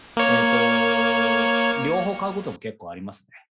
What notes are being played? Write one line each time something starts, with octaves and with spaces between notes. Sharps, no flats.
A#3 C#5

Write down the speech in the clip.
えっ、と、両方買うことも結構ありますね。